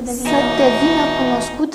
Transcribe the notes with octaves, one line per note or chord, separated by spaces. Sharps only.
B2 E3 D#4